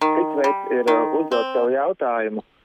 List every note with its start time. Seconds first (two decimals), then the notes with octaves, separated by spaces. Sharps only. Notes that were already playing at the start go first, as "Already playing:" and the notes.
0.01 D#3
0.44 G3
0.88 D#3
1.32 C4